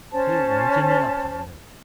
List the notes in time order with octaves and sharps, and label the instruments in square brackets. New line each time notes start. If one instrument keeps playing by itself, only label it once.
[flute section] C#4 C5 A5